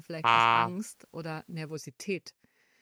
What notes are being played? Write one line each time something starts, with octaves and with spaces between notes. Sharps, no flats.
A#2